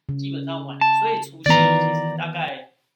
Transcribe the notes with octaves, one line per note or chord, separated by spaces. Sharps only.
C#3
A5
D#3 E3 B3 D5 A#5